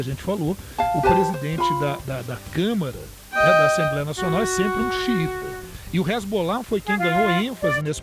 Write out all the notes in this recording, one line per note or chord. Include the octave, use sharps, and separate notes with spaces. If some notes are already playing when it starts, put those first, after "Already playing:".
F5 A5
G4 B4 C5 A5
C5
F4 B5
D#5 G5
D1 F#4
G#4
F4
D5